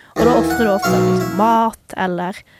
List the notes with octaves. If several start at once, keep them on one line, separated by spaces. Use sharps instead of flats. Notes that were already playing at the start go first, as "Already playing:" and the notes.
D#2 E3 G#5
F#5
B1 E5 F5 C#6
E4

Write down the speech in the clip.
Og da ofrer du ofte liksom, mat eller